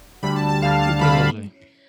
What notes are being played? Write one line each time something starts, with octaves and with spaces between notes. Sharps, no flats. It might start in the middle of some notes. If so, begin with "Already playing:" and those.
D2 D3 G3 B5
A5
A5
D2 D3 G3 F5
A5
D2 D3 G3 B5